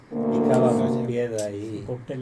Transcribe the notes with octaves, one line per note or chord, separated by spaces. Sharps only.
D2 B2 D3 A#3